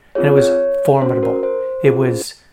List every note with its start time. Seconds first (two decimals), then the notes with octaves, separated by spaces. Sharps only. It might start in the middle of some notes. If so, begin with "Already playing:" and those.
0.15 C4 F4 G#4 C#5
0.37 C#5
1.01 C#4 F#4 C5
1.23 A#4
1.43 C5
1.86 C#4 F4 G#4